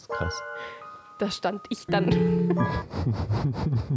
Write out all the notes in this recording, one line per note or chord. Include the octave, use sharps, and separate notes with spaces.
A#4 D5 G#5 C6 F6 F#6
D#6
D#3 F3 F4
C#3 E3 F3 G#4 A4
D5 A5 B5 D6 G#6